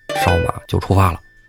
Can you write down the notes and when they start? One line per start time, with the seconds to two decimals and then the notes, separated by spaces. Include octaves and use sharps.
0.09 D5
0.15 G5
0.22 C5
0.28 B4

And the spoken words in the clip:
哨马就出发了，